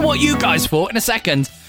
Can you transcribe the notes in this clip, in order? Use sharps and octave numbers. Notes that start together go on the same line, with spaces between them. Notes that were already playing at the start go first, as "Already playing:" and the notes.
Already playing: D#2 C#3 F#3 B3
C#6
G#2 G#3 B3 C#6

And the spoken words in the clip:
what you guys thought in a second.